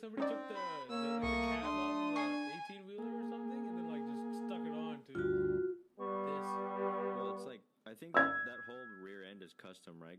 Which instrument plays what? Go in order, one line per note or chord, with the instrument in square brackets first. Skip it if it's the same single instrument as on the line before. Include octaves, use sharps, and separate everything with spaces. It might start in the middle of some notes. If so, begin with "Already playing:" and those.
[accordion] C4 [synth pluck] C#4 D#4 D5
[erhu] B5
[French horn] A#3 [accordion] C#4 [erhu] E6
[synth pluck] C2 [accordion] A3 D#6 [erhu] C#6
[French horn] D4 [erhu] C6
[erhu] G#5 [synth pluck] C#6 C7
[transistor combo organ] A#3 G#4
[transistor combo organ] D2 G2 [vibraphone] F4 F#4
[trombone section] G3 B3 [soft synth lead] C#6
[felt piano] E6 G#6